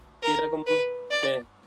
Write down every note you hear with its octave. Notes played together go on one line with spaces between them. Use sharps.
A#4
B4
D5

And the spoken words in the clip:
que era como... Sí.